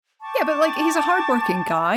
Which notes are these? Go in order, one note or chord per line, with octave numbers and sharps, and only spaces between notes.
G5 A5 C#6 D6